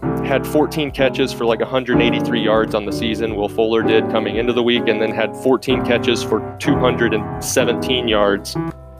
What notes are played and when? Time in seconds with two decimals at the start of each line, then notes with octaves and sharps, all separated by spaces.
0.02 C2 C3 E3 A3
0.97 C#2 B2 G#3
1.92 G2 D3 F3 A#3 C#4
2.86 G2 D3 F#3
3.81 A2 F#3 B3 D4 G4
4.75 B2 G#3 C#4
5.70 C2 A#2 G3 C4
6.65 F#1 E2 C3 E3 G#3
7.59 G#2 E3 G#3 B3
8.55 E3